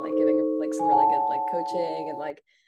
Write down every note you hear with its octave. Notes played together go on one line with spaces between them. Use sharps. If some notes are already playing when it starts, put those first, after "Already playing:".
Already playing: D#4 A4 C5 C#6
D#4 A4 C5
G#5
E4 G#4 C#5 F#5 A5
E4 G#4 C#5